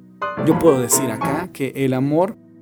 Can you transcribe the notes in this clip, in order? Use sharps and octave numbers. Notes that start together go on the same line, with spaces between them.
D5 C6 D#6 F#6
C2 A2 A3 D5
A1 E2 G#2 F3 F#3 B5
A#3 G4
C3 D#4 E4 A4 A#5 C6
A1 E2 A2 C4 G#5 C#6